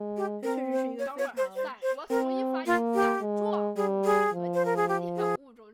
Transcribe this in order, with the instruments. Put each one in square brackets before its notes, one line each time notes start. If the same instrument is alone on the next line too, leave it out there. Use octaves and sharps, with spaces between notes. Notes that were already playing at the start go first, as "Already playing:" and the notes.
Already playing: [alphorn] G#3
[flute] G4
[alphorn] C4 [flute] A#4
[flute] C5
C#5
C#5
C5
C5
C5
[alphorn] C4 [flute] A#4
[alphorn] A#3 [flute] F4
[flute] G4
[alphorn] G#3
[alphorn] G3 [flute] G#4
[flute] G#4
[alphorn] F3
[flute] C5
A#4
G#4
G4
G#4